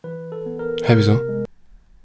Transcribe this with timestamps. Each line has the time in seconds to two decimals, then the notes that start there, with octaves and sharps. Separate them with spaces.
0.04 E3 B4
0.32 A4
0.46 B3
0.59 A#4
0.87 C3 A#4
1.29 G#3